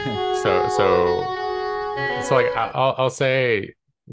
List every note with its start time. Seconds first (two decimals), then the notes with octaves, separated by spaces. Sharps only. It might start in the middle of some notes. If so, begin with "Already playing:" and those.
Already playing: G#4
0.15 F#4
0.45 F#4 G#4
0.75 B4
1.05 F#4
1.21 F#4
1.35 F#4 G#4
1.96 C#4
2.10 B3
2.23 C#4 B4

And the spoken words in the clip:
so so so like I'll I'll say